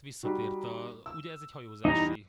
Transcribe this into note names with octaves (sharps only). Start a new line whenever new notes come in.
G3 D#4 F#4
E6
E2 G3 D#4 A#5